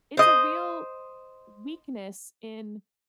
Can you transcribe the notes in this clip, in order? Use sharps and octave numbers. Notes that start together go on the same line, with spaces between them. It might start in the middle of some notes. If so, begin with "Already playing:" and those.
C5 D#5